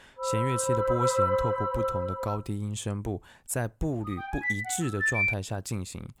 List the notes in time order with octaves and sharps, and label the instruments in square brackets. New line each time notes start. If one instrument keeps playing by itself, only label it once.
[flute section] C5 B5 E6
[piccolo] D#6
G5
G#5
B6
F#5
E6
A6
D7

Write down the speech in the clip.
弦乐器的拨弦透过不同的高低音声部，在步履不一致的状态下进行，